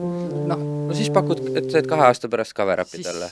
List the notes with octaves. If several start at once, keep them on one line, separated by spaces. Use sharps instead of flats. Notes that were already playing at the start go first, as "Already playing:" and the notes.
Already playing: F3
D3
C3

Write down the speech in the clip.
noh, no siis pakud, et teed kahe aasta pärast cover-up'i talle?